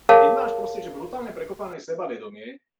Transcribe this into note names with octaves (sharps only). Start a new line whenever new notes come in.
G#4 A#4 C#5 F5 A5